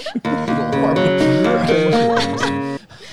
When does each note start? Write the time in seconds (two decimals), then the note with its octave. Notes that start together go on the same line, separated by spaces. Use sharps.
0.25 D#2
0.48 D#2
0.72 C#3
0.96 F#3
1.20 D#4
1.44 D#2
1.68 D#3
1.93 A#3
2.16 C#3
2.40 C#3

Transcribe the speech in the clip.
有画儿不值。真是嗯行行，